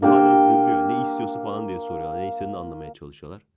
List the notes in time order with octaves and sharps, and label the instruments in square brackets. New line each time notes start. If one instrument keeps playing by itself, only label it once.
[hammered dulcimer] A#3 G5 [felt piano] D4 G4